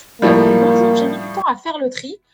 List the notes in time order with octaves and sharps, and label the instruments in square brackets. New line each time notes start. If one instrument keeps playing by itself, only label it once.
[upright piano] A2 F3 G3 [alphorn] A#3